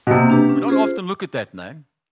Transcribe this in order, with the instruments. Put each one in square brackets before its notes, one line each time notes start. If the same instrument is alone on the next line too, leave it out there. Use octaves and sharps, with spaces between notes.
[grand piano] B2
[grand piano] C3 [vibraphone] A#3
[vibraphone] D4 G4 B4
C#4
F4 G#4 C5